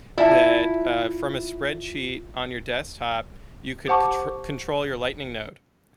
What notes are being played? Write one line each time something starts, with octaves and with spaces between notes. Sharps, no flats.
E4 F4 D5 E5 A5
G4 C5 F#5 A5 C#6 D6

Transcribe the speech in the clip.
that uh, from a spreadsheet on your desktop, you could contr- control your Lightning node.